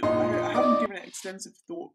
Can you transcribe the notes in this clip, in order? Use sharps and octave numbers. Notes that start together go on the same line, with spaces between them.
A#1 D#4 D#5 C6
D#4
D5 D#5 D6